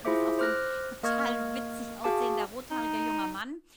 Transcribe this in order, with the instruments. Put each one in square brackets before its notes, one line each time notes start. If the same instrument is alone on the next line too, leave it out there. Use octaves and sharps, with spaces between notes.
[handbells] E4 F4 G#4 C5 E5 D6
C5 D6 F6 F#6 A#6
A#3 A#4 D#5 C#6 F6 G#6
F#4 G#4 F5 A5 D6
[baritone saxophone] D#4